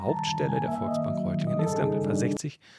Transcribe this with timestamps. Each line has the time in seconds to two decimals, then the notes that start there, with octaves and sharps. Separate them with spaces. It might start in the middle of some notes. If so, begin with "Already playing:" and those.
Already playing: G3 A#5
0.09 D#3 A5
0.29 D#3
0.48 A#3 G#5
0.68 A#3 E5
0.88 D#3 D#5
1.08 F#3
1.28 D#3
1.46 G3 D#5
1.59 A4
1.66 C#3
1.72 G#4
1.86 G3 D#4
2.05 G3 D4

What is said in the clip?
Hauptstelle der Volksbank Reutlingen insgesamt etwa 60